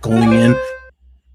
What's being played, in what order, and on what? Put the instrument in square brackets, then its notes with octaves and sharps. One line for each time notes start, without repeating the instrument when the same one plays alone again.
[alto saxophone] F4
F#4
G#5
D5
C5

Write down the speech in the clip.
going in